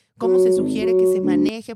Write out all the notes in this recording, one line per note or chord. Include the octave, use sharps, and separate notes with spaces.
F#3
G#1
F#3
D2